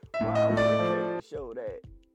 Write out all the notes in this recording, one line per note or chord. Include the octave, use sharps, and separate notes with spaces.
E5
A2
D#5
A3
D5
F3